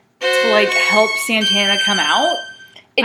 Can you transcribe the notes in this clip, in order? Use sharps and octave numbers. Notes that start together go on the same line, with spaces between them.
F#4 C5
C#6
G6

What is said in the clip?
to like help Santana come out. it